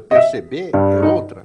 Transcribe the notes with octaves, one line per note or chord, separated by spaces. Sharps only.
D#5
E5
G2 G3
D#4